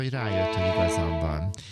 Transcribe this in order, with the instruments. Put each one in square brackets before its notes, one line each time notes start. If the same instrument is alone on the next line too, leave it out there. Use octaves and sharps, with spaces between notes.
[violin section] A3 E4